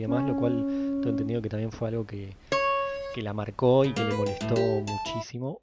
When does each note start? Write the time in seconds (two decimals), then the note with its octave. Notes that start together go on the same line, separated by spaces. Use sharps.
0.07 C#4
2.52 C#5
3.84 C#3
3.96 A#3
4.11 B4
4.26 G5
4.41 A2
4.56 G4
4.87 A5
5.05 E4